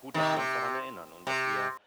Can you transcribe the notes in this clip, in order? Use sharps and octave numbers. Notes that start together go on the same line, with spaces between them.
C3 D#3
C3
C3